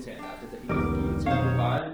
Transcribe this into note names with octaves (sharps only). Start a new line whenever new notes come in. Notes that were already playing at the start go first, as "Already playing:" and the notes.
D4 G5
F1 C#2 D#3 G3 B3 A#4 D6
B1 D#4 C5 C#5 F5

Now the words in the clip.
Zeitalter der Ideologien zum globalen